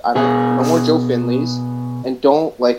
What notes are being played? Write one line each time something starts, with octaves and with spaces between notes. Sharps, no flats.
B2 G#4